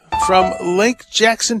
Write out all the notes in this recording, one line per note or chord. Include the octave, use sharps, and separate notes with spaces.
A5
D6
F#5
E5